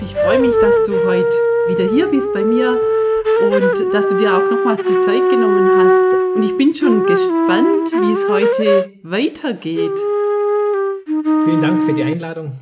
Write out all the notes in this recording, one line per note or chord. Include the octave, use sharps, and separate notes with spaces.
D5
C5
A#4
A4
A#4
A4
A#4
A4
G#4
G4
G#4
A4
A4
A#4
C5
B4
G4
F#4
G4
G4
F#4
F4
F#4
G4
F#4
E4
D#4
E4
E4
F#4
F4
G4
G#4
A#4
C5
D5
C#5
G#4
G4
G#4
G4
D#4
D#4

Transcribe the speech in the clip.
Ich freue mich, dass du heute wieder hier bist bei mir und dass du dir auch nochmals die Zeit genommen hast. Und ich bin schon gespannt, wie es heute weitergeht. Vielen Dank für die Einladung.